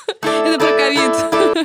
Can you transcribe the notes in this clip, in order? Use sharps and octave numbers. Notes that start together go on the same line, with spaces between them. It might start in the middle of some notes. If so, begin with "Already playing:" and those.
A3 E4 A4 D5
A3 E4 A4 D5
A3 E4 A4 D5
A3 E4 A4 D5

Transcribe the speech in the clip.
Это про ковид.